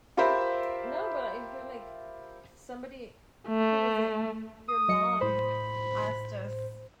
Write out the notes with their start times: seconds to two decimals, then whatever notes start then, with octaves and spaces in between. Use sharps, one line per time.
0.17 F4 G4 A#4 C5 E5 B5
3.48 A3
4.69 D#6
4.88 F#3 D#5 C#7
5.21 A2 C5 B5